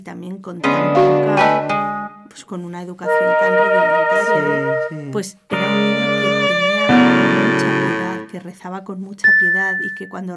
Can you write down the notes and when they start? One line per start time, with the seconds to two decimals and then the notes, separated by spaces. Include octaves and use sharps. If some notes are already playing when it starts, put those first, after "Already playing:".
0.64 D3 G#3 B3 C#4 D4
0.95 F#4 F5
1.37 A3 B4 D#5 G5 G#5
1.69 G#3
3.04 A#4 D#5
5.52 C#3 G#3 A#4 D5
6.89 A2 C#3 F#3 B3 A#4
9.24 A6